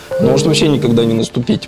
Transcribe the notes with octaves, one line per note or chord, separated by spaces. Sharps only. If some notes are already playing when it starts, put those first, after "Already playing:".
C5
D3 G#3 D#4 G#4 A#4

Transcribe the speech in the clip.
Она может вообще никогда не наступить.